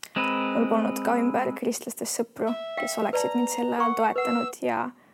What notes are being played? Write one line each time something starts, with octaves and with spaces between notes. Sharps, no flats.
G#3 C4 A#4 B4
E5
F5 G5 E6
B4 D5 A5 A#5
A#4 F#5 C#6
B4 F#5 E6